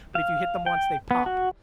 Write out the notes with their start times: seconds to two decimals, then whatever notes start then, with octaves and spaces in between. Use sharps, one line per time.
0.15 F5
0.66 G5
1.11 B3
1.26 F#4